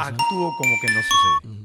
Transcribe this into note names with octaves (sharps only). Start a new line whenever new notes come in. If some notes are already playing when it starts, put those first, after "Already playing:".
A#5
D7
A6
C#6